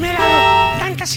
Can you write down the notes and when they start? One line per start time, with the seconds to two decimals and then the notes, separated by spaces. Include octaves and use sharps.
0.19 G4 A4 E5 A#5